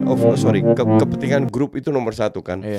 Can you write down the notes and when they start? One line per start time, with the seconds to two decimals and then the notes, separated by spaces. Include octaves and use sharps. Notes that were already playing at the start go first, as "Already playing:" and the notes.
Already playing: D3 G3 C4
0.09 A2
0.14 A#2
0.35 A2
0.57 A#2
0.78 A2 C3 F3 A#3